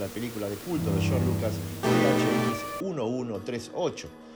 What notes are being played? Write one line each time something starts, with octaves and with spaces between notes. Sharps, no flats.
E2 G2
B2 A3 D#4 G4 B4
D5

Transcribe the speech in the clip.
la película de culto de George Lucas THX 1138.